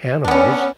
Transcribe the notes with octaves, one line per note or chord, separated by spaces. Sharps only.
B3 C#4 D4